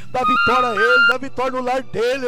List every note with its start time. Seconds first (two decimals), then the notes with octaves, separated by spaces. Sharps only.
0.23 D#6
0.36 F6
0.50 D#6
0.77 G6
0.88 F6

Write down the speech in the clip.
Dá vitória a ele, dá vitória no lar dele.